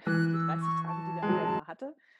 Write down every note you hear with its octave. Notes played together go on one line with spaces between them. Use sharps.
E3 F#6
E6
C#6
A5
G#3
F#3